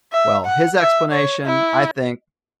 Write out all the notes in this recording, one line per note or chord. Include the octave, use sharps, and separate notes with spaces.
E5
F#5
E5
C#5
E4